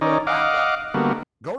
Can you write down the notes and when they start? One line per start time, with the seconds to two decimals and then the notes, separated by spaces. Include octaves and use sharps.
0.01 D#3 C#4 D#4 D5
0.27 D#5 F5 F#5 D6
0.94 D3 G3 A#3 B3 F#4